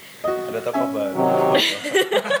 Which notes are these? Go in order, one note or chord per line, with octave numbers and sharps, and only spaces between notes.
F#4 D#5
C#4 E5 G#5
C3 D#3 F#3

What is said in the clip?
Ada tokoh baru di bawah.